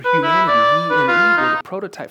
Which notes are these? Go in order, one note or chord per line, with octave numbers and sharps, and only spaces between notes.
B4
E4
D5
B4
F4
D#4